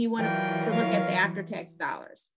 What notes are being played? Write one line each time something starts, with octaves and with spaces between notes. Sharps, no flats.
E3 F#3 F4 A#4 D5 G5
F4 A#4 C#5 F5